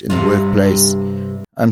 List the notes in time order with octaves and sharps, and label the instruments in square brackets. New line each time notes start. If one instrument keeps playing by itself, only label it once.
[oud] G2 C3 F4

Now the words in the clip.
in the workplace. Um,